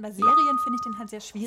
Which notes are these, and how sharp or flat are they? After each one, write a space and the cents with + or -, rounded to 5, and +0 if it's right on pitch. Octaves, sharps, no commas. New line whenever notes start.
D#6 -5